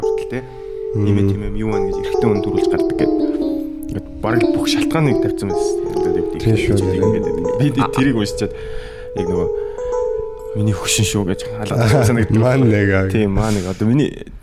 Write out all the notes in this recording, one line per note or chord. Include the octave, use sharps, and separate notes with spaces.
G4 A4
G4 A4
G4 A4
A4
F#4 G#4
E4 F#4
F4 G4
E4 F#4
D#4 F4
D4 E4
C#4 D#4
E4
F4
D4 E4
G4
E4 F#4
G#4
F4 G4
A4
F#4 G#4
G#4 A#4
A4 B4
G#4 A#4
A4 B4
G#4
A4
G#4 A#4
B4
A4 B4
G#4 A#4